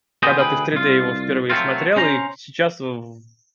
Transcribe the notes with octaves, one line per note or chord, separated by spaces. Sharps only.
B3 G4 G#4 C5 D#5
D2 G#4 B4 G5
C2 F4
F#3 A3 C4 F4
C#4 C5 A#5